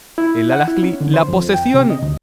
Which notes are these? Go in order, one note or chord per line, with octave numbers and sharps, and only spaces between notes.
E4
F#5
E4
C#4
D3
C5
F2
G5
C3
D#5
D2